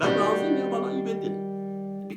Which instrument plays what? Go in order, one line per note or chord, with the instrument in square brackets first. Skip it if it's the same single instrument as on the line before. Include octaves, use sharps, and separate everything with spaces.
[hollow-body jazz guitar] D#3 G3 F#4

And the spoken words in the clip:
Ben razıyım ya bana ayıp edin. Bir